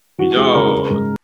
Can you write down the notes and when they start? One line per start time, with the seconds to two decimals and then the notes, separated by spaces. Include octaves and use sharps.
0.18 E3 F#4
0.36 G#3 G#4
0.55 C#3 A#4
0.72 G#3
0.90 G#2